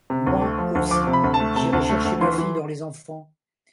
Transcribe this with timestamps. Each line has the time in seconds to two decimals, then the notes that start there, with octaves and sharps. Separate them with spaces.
0.10 C3
0.26 D2
0.42 A3
0.58 F3
0.75 D2
0.91 F3 D6
1.07 C3
1.13 B5
1.23 D2
1.34 A5
1.40 A3
1.56 C3 A5
1.73 D2
1.89 A3
2.05 D2
2.21 E3 C6
2.38 E3